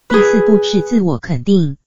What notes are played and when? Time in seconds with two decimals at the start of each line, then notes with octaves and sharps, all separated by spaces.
0.10 G#4 B4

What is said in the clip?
第四步是自我肯定。